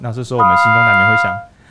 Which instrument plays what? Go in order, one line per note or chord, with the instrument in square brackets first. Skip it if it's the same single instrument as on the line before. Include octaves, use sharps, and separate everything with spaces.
[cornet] F5 [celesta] B5 D#6